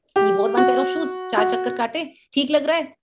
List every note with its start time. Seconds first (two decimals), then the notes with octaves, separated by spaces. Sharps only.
0.16 G4
0.57 F#4
1.37 F#4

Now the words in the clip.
we wore one pair of shoes, चार चक्कर काटे, ठीक लग रहा है?